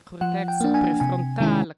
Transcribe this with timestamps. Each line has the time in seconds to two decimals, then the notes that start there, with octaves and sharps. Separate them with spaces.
0.21 F3 F#5
0.48 G5
0.60 A#3 D4
0.74 G#5
1.00 C3 G#5
1.40 D#3 G#3 C#4 E4